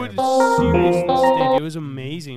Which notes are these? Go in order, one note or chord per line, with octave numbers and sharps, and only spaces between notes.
C4
A#4
E2
F3
C4
A#5
C4